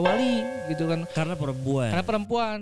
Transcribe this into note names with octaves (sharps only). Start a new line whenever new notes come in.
C5 C#5 F#5 A5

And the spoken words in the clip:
wali gitu kan. Karena perempuan. Karena perempuan,